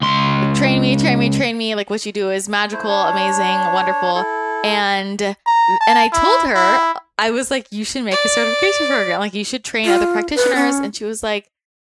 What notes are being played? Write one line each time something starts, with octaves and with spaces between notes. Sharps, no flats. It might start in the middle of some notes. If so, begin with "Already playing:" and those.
C#2 C6
A3 E4 C5
D4 C#5
E4 A4
A#5
A5
E4
E4
D5
F4
B4
C#4